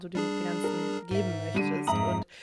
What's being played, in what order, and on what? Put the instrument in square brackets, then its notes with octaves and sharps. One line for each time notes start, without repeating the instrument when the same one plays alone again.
[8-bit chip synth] G3 D4 G#4
[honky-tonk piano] A#4
[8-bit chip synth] G#2 E5
[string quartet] D3 [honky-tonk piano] G3 D#7
[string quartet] F2 G#2 [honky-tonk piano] E5 A#5 F#7 [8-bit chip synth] D#6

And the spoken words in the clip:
du dem Ganzen geben möchtest. Und